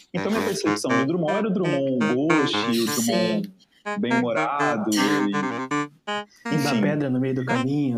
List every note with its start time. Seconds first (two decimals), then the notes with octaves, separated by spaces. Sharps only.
0.16 G2
0.35 F2
0.41 G2
0.66 G#2
0.90 A#2
1.28 G3
1.65 F3
2.01 D#3
2.30 D#3
2.39 D3
2.53 G#2
2.63 A#2
2.87 D3
3.12 F3
3.86 G#3
4.11 A#3
4.36 D#3
4.60 D3
4.97 C3
5.08 D3
5.19 C3
5.34 D3
5.43 C3
5.51 A#2
5.59 C3
5.71 D3
6.08 G#3
6.46 A#3
7.49 A#3
7.56 C4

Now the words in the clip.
Então, minha percepção de Drummond era o Drummond gauche, o Drummond bem-humorado e enfim, da pedra no meio do caminho.